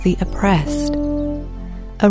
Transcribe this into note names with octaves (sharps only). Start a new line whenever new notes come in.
G#1
D4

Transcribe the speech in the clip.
the oppressed, a